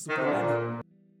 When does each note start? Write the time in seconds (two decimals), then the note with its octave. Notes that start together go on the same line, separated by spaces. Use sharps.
0.09 D#3
0.16 C3
0.24 D3
0.32 A#2